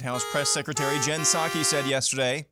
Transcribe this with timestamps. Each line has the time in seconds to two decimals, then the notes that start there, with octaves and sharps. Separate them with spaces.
0.14 G#4 A#4
0.77 G4 A4
1.18 F4 G4